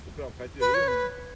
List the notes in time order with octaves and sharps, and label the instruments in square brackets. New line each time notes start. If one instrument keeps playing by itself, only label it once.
[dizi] B4
C#5
B4